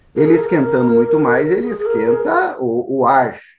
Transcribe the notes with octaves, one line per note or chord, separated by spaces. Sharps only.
A#4
G#4
A#4
G#4
G#4
A#4
G#4